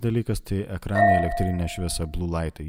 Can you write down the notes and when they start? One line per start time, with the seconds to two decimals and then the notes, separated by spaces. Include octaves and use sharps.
0.95 E5 F5